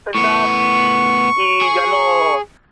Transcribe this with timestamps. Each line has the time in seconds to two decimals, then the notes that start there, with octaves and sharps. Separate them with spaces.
0.15 A2 B3 C#6
1.61 G#4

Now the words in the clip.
pensar y ya no,